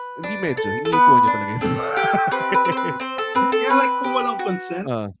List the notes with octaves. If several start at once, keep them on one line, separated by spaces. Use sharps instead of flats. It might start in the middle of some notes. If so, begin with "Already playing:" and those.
Already playing: B4
D4
A4
A4
B3 B4
D4
C4 A4
G4
C4 B4
B4
C4
C5
B4
C4 C5
A4
C4 B4
A4
C4 B4
G4
F#4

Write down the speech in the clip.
hindi medyo, hinihipuan niya talaga yun. Yeah, like kung walang consent, Ah.